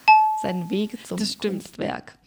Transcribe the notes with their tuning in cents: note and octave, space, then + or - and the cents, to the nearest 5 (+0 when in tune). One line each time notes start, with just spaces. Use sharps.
A5 -30